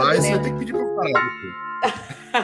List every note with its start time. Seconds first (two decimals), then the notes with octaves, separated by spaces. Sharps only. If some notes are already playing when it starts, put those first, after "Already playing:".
0.16 D2 B4
0.72 F4 G#4
1.15 C6 E6 F6 A6 A#6 C#7